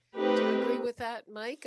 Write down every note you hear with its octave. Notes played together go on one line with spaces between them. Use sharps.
A3 C4 D#4 G4 B4